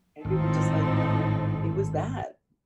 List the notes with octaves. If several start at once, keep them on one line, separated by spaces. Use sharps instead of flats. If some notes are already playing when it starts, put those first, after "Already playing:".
G#1 A2 F3 C4 D#4 A4